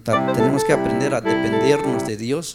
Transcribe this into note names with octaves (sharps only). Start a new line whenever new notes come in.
C3 G3 E4 D5
C5
A4
A4
C3 G3 E4
C3 G3 E4 A4
A4
C3 G3 E4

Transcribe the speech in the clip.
tenemos que aprender a dependernos de Dios.